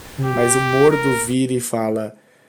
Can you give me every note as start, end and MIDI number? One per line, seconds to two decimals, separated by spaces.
0.25 0.89 67
0.90 1.25 70